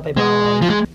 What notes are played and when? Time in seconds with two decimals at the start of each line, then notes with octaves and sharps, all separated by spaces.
0.17 G#3
0.62 F3
0.70 G#3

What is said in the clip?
バイバーイ。